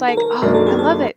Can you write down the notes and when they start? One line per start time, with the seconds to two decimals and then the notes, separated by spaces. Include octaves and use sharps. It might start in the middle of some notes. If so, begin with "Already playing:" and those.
Already playing: D#3
0.08 A4
0.17 A#4
0.42 F#2 D#3 F#3 A#3 D4 A#4
0.54 A4
0.67 G#4
0.79 A4